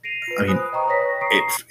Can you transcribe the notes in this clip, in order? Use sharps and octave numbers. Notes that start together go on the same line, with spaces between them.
A#6 C7 D7 D#7 F7
F4 B4
C5 G#5 B5 D#6 F#6
D#5 G5 A#5 C#6 D#6
B4 C#5 G5 A#6 B6
A#5 C#6 D#6 C7 D7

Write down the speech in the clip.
I mean, it